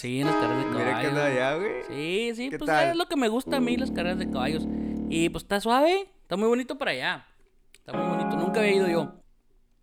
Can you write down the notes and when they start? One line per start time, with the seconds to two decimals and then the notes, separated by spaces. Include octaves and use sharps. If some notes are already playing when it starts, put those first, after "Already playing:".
0.23 D#4 E4 G#4
3.46 E2
3.71 D1
7.94 F3 F#3 G#3 C#4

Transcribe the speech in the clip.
Sí, en las carreras de Mira caballos. que anda allá, güey. Sí, sí, ¿Qué pues tal? es lo que me gusta a mí, las carreras de caballos. Y pues está suave, está muy bonito para allá. Está muy bonito, nunca había ido yo.